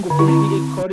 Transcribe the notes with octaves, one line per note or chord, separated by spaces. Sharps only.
D3
E4
C4